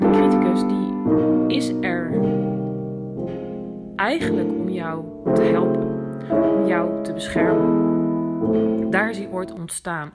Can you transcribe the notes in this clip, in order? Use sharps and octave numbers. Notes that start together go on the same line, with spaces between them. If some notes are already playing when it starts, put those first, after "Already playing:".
G3 B3 D4 F4 A4
B2 F#3 A#3 D#4
C3 D#3 G3 A#3 C#4
F3 G#3 C4 F4
A2 F#3 A#3 D4
C#3 F#3 A3 C4 E4
G#3 C#4 E4
E3 G#3 B3 E4 A4
A2 F#3 A3 C4